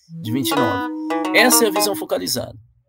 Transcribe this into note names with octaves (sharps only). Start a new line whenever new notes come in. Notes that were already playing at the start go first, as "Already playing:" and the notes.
E3
D#4
E4
C#4
B3 E4
C#4
D#4
E3
F#3
G#3
A#3
G#3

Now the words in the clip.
de 29. Essa é a visão focalizada.